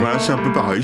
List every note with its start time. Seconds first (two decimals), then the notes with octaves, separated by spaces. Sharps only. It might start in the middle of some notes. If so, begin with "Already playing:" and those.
Already playing: A#3
0.13 A3
0.37 G3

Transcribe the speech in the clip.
Voilà, c'est un peu pareil.